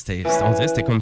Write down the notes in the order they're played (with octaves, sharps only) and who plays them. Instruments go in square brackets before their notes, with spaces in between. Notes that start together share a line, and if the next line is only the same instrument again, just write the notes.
[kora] E3 C#4 [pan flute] B4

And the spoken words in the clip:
c'était, on dirait c'était comme